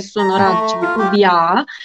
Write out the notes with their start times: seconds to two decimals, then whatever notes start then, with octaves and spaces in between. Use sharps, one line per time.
0.19 A#5
0.31 A#5
0.46 A3
0.61 A3
0.82 F4
0.99 G4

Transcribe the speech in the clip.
sono Eh, raggi UVA